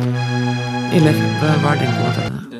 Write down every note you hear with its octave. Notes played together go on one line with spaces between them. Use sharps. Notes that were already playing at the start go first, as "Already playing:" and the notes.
Already playing: B2
G#5
G#5
G#5
A2 E3 G#5
G5
F5